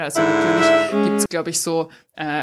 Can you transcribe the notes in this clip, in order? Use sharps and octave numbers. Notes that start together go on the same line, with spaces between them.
G#2 D3 E4
E5
G#3 C#4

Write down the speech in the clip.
Also natürlich gibt's, glaube ich, so äh,